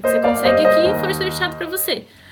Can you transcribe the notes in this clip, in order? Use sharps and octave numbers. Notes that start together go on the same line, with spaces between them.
A#3 C5 D#5
D5 F5
G3 C5 D#5
C5 D#5
D#2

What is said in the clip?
Você consegue o que for sorteado pra você.